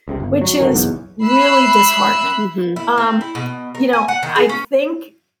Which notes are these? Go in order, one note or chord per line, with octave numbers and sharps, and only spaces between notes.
C#2 A2 C3
G1
F#3
G#2 D3 D#3 F#3
F#1 B1 E2
E5 B5 E6 F#6 C7
E4
C4
E4
B2
A#4
G#5
F#5
D#3
G#4
C#4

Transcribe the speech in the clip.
which is really disheartening. Mm-hmm. Um, you know, I think